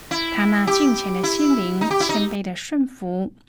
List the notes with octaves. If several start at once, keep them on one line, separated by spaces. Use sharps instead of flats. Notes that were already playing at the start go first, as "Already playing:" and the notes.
E4
G4
E4
D#4
G4
E4
D#4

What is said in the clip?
他那敬虔的心灵、谦卑的顺服、